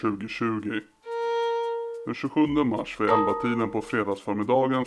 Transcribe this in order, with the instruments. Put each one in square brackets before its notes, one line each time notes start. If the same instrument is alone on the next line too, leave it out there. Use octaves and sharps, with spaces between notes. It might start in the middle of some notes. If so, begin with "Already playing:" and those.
[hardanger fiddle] A#4
[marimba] A#4 A5 A#5 D#6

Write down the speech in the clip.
2020 Den 27 mars vid 11-tiden på fredagsförmiddagen